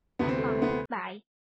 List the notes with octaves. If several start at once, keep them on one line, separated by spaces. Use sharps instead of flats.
D2 C3 E3 B3
C4
A3
A3
B3